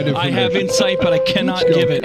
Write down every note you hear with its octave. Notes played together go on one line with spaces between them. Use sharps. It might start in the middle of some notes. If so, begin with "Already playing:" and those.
Already playing: C5
B4
C5
C5
B4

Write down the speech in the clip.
inside I have insight, but I cannot give it.